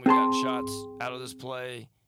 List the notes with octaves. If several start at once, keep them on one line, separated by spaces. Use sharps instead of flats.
C4 G#4 A5 C6